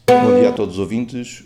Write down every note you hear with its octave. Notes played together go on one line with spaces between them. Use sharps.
B3